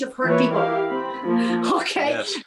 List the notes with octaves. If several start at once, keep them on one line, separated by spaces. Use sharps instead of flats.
E3 F3 A#3 B4 C#5
E4 G4 A#4 F5
C4 B5
F3 A#3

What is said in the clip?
of hurt people. okay, Yes.